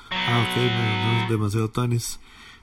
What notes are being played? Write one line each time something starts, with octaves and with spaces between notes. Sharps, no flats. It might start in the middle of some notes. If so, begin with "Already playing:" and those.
F#3 B3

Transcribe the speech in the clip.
Ah, ok, no es demasiado tanis.